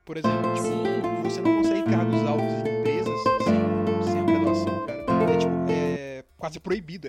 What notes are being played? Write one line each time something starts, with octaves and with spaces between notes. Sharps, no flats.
A#2 F3 A3 C5
C5
A4
G4
F4
G4
E4
E4
A#2 A3
E4
G4
A4
A4
C5
C5
C5
G2 F3 A3 D5
A4
F4
E4
C5
C5
D5
F2 C3 F3 A3 C5
A4
A#4
A4